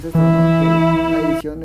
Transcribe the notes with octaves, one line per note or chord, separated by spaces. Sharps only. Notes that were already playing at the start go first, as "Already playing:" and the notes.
E3 E4